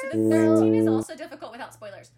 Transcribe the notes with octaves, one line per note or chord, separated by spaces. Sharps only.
A2